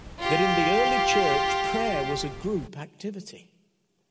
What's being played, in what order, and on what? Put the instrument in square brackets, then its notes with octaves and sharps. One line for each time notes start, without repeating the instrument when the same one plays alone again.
[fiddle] F4 G4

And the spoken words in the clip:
that in the early church, prayer was a group activity.